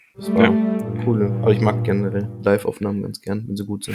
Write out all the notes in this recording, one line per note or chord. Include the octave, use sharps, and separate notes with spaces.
G3 A3
G2 A#2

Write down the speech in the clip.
Das Ja. war cool. Aber ich mag generell Live-Aufnahmen ganz gern, wenn sie gut sind.